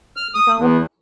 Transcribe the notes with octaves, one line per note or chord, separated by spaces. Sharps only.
F6
D#6
E2